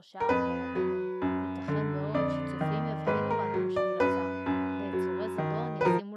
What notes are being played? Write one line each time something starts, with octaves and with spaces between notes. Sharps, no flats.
A#4
F2 B4
F#3
F#2
D3
F2 D5
D#3
G#2 B4
A#4
F#3
D5
F#2 B4
F#2
F#3
D#3
B4
F3 A#4